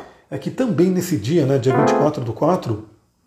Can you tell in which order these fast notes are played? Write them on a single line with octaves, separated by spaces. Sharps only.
F4 B3 A3 C4 G#4